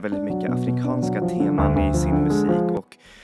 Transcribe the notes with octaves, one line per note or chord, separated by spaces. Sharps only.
D4
F#3
B2
B2
D4
F#3
F3
D3
D2
D2
F3
D3
G#3
F3